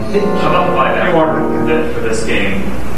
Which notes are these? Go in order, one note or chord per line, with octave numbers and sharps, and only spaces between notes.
F3 F#3 A#3 C4 D4 F4
A#2 D#3 D#5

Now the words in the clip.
How about the vibe after for this game?